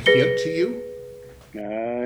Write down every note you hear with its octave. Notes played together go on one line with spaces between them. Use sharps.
G#4 B4 A#6 C#7 G7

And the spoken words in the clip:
hint to you? Ah, uh,